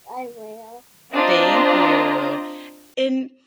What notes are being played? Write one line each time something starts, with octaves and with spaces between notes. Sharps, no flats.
C4 D4 F4 C5 D#5 A#5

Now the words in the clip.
I will. Thank you. And